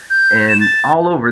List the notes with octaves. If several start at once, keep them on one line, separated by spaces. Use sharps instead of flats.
G6
E7
A6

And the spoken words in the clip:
and all over.